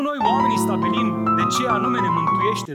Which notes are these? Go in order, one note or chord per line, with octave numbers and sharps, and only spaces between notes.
A5
A2 F#3 A#5
B5
A2 F#3
A2 F3 C6
D6
A2 F3
E6
B2 F#3 D#6
D6
B2 F#3 D6
D#6
A#2 G3 B5
C6
C#6
A#2 G3 C#6
C6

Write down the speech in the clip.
noi oamenii stabilim de ce anume ne mântuiește